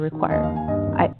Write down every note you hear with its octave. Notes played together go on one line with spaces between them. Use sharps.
D#3
D#2 D#5
F5
D#2
G#5
G2 D#5
G#1